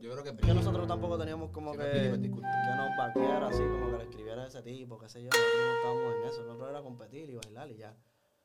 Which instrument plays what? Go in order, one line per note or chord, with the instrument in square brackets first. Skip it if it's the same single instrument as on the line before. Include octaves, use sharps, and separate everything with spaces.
[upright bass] F2 A2
[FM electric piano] B2 G3
[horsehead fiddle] G5
[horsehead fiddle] G#3 B3 [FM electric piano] C#4 G4 C5
[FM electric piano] A1 B4 A6 [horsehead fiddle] F#4
[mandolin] A#4 F6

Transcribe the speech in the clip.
Yo creo que es que nosotros tampoco teníamos como Si no es Billy, que, pues que nos vaqueara así, como que le escribiera ese tipo, qué sé yo. Nosotros no estábamos en eso. Nosotros era competir y bailar y ya.